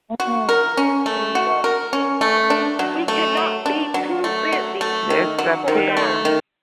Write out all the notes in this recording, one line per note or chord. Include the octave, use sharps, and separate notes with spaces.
F#4
A#4
C#4
A3
F#4
A#4
C#4
A3
D4
F#3
A3
F#3
D4
F#3
A3
F#3
A3
D#3
F#3
D#3
A3
D#3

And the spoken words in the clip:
Mm, Jesus. We cannot be too busy for Disappear. God.